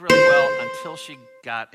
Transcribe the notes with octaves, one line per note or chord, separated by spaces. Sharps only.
C5